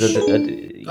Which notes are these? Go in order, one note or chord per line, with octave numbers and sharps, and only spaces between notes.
E4
B4
G#4
D4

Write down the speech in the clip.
you a, should- a,